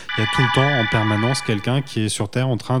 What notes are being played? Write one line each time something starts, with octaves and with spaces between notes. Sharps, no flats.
G#5 B5 D6 F#6 A6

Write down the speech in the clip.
Il y a tout le temps, en permanence, quelqu'un qui est sur Terre en train